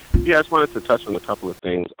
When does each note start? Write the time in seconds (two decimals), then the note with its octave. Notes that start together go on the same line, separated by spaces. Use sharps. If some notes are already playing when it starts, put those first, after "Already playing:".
0.14 F4